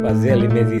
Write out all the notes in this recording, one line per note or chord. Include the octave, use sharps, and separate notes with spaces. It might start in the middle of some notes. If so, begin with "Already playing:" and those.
Already playing: A3
A2
A2 G3
G#3
A#2 A3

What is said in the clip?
vazeli medzi